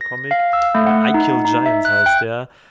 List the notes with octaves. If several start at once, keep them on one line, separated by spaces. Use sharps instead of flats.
A#6
F5
E6
A3
F#5
D#4
D#4
E5
F#6
G5